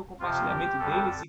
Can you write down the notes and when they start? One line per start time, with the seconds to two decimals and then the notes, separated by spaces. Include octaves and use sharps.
0.20 F2 C3 F3 F4
0.49 G4
0.79 F2 D3 G3 A4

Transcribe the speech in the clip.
o compartilhamento deles e